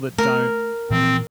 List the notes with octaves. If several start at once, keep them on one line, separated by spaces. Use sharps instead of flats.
A3 A#4
A#2 E3 F3 C4